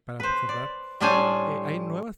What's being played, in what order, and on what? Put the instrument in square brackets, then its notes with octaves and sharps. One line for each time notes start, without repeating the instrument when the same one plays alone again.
[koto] B4 C5
D5
A2 G3 C#4 D4 C5 G#5